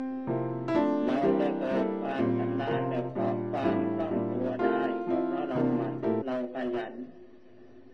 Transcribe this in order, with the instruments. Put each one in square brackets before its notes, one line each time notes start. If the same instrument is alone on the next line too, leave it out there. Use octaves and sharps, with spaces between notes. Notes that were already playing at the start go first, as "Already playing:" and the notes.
Already playing: [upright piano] C4
[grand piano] C3 F3 A#3 E4
[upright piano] E4
[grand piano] F3 A3 C4 [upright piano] D4
[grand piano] E3 G3 C4 G4 A#4
G3 A#3 E4 A4
A#2 G3 C4
C3 F3 C4 F4 A#4
A#2 G3 D4
[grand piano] A2 E3 G3 D4 F4 [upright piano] E4
[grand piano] A#2 G3 A#3 D4
[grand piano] A3 C4 E4 G4 A#4 [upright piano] F4
[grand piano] F3 C4 E4
C3 E3 A#3 D4
A#2 A3 E4 G4 A#4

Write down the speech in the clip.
เราจะเกิดความชำนาญแต่พราะความคล่องตัวได้ก็เพราะเราหมั่นเราขยัน